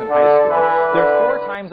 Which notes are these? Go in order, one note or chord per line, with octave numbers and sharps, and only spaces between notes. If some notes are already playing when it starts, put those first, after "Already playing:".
Already playing: A4
D3
E3 B4
D3